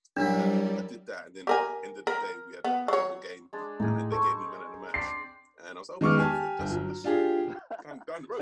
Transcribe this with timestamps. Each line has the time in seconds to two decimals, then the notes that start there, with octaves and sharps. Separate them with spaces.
0.17 F#2 F#3 G3 D4 E4
1.47 G4 A#4 G#5
2.07 A#4
2.64 B3
2.88 F#3 C#5
3.53 G#3 D4
3.80 A2 D#4 G#4
4.12 A4 C5 C#6
4.94 C4 D4 D5 C7
6.01 D#3 G#3 B3 C#6 D6 F6
6.18 G4 G#5 A5
6.59 G1
6.71 F#3
7.04 D4 F4 G4 G#4